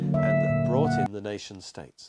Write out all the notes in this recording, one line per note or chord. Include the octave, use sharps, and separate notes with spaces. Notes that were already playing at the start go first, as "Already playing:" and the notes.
Already playing: D3 F#3 A#3
E5
A#2 G3 A#3
F#5